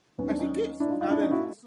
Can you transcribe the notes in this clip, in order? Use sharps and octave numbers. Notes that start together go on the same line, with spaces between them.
D#2 D#3 F#3 B3 C#4
C4 D4
C#4 D#4
D4 E4
D#4 F4
D#4 F4
D4 E4
C#4 D#4
E4 F#4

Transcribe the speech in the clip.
Así que, a ver.